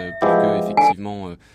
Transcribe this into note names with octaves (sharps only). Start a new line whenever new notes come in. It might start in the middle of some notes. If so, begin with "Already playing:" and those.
Already playing: E5
F3 G#3 B3 E4 G4
D3 G#5